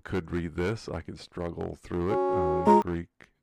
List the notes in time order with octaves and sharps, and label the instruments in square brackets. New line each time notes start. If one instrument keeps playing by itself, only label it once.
[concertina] C#4 [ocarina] F#4
[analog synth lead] G#3 [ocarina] F4 [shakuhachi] A#5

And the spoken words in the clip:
could read this. I could struggle through it. Uh, Greek,